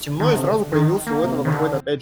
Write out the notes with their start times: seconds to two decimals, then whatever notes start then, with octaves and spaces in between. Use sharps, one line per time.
0.20 D#3
0.28 D3
0.36 C3
0.43 D3
0.72 D#3
1.07 A#3
1.24 C3
1.45 D#3
1.50 D3